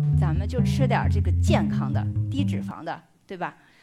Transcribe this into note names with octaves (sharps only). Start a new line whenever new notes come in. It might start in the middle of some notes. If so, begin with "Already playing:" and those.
Already playing: D3
E2
E2
C#3 G3
C#3
F2
F2
C3 G#3
C3
G#2
G#2
G#2 G3